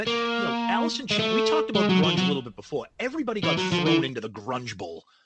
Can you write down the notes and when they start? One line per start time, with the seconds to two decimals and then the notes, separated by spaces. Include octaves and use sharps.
0.07 A#3
1.11 G#3
1.19 A3
1.75 G#3
1.89 F#3
2.03 F3
2.17 F#3
3.44 E3
3.58 F#3
3.72 F3
3.86 E3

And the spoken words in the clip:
you know, Alice in Chains. We talked about grunge a little bit before. Everybody got thrown into the grunge bowl.